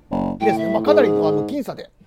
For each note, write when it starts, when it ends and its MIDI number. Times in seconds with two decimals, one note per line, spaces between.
0.11 0.32 30
0.41 0.82 45
0.41 0.58 79
0.58 0.76 76
0.86 1.51 44
0.86 1.38 68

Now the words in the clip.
ですね、まあ、かなりのあの僅差で、